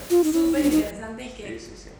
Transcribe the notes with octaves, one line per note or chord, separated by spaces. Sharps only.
F4
D#4
E4
D#4
D4
D#4